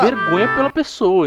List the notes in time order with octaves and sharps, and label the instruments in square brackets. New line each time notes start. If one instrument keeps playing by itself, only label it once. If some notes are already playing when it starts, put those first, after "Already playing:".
Already playing: [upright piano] A2
[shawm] G4
[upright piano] C3 [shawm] A4